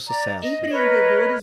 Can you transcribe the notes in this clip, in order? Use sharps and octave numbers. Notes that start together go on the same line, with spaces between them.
D5 A#5
D#5
A#4 B4 C#5 D#5